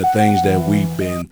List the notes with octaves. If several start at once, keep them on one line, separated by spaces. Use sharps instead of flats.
F#5
F#5
E3
D#5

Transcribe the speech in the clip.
the things that we've been